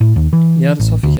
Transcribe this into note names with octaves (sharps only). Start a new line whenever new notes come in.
A2
D#2
E3
A1
D2